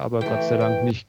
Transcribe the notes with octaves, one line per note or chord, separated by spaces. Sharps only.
E3 A3 G5
G5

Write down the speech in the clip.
aber Gott sei Dank nicht